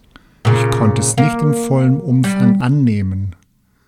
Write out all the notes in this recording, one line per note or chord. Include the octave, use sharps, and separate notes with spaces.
A#2 C#3
A#3
G3